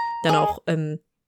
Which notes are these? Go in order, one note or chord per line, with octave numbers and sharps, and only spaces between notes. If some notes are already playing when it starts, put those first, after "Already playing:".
Already playing: A#5
G#4 D#5